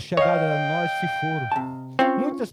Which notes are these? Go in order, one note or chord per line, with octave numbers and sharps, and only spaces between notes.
C#5 D#5 F5 G5
C3 A5
C4 C#4 F4 C#5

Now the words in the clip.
chegadas a nós se foram. Muitas